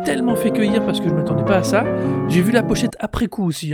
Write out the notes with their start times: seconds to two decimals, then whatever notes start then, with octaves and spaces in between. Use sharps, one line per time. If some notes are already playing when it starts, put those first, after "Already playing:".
Already playing: F#3 F5
0.10 A3
0.29 D#3 C5
0.48 C3
0.68 G#3 C5
0.87 C4
1.07 F3 C5
1.26 A2
1.46 A3 C#5
1.66 C4
1.85 F#3 D5
2.04 C#3
2.25 G#3
2.43 C3
2.63 E3